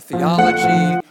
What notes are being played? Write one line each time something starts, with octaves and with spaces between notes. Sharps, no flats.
F3
A3 F#5
F3